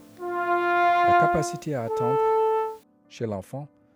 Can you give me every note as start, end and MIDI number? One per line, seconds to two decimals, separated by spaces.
0.20 1.61 65
1.87 2.73 69